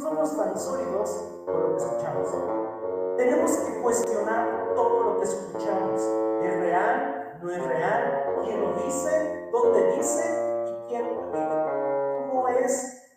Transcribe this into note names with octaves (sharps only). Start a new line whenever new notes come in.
D#3
A2
F2
F#2
A#2
F#2
F#2
F2
A2
F#2
A2
F#2
F2
F2
F#2
A2
A2
F#2
F#2
A2
C3
C#3
F#2
F2
F2
F#2
A#2
A2
F2
D#3
D#3
C#3
F2
F#2